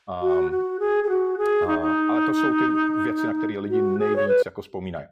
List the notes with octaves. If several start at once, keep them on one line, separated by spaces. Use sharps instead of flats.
F#4
F#4
G#4
G#4
F#4
G#4
D#4
D#4
F#4
G#4
C#5
B4